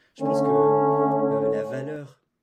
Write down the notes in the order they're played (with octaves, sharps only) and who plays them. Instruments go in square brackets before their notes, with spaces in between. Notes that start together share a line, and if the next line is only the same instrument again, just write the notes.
[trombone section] D3 A3 C#4